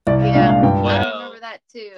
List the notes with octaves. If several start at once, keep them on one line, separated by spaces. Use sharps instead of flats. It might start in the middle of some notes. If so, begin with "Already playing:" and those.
C2 D5
F5
A#2 G#3 D4 F4 F5
F5
G2 G5